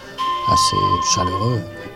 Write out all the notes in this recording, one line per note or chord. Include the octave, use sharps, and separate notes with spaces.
C6